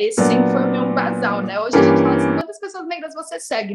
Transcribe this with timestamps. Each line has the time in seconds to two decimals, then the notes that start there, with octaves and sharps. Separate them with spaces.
0.17 A#2 F#3 B3 D4
1.73 G2 E3 A#3 C#4 G4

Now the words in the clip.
Esse sempre foi o meu basal, né? Hoje a gente fala assim, quantas pessoas negras você segue?